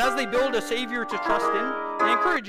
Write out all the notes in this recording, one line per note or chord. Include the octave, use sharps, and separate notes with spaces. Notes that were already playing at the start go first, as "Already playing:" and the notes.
G4 F5
D4
F5 A5 C6
E4 A#4
G#3 D6
G#3 C#4 E4 G#4